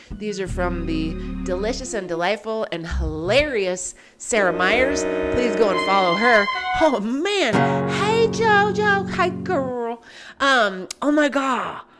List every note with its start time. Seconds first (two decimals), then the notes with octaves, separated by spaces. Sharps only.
0.11 E3 G3 F#6
0.47 D1 A2 F#3 C4 D#6
1.82 F4
2.91 C2
3.06 F2
3.25 B2
3.39 C#4
4.36 F#2 D4 D#4
5.74 C6
6.55 F#5
7.53 F#2 A#2 C#3 F3 F#3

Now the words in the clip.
These are from the delicious and delightful and hilarious Sarah Myers. Please go and follow her. Oh man. Hey Jojo. Hi girl. Um, oh my god.